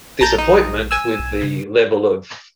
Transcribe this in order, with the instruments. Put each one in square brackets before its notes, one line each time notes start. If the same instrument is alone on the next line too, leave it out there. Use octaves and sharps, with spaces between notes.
[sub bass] A#1 [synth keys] A5 A#5 G6
[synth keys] D#4
G#5 E6
[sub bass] B1
C#3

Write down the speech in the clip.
disappointment with the level of